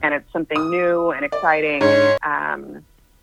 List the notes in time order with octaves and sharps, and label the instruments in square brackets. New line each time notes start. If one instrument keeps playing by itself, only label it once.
[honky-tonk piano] D#6
D5
[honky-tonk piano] G#2 [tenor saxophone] C#5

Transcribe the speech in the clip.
and it's something new and exciting um,